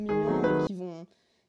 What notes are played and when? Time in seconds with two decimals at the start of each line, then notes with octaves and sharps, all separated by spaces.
0.09 D#3 G#4
0.27 F#3 A3 C4 D#4
0.44 D#3 B4